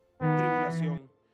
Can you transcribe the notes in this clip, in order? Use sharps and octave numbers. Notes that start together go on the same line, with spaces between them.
D#3 B3
E3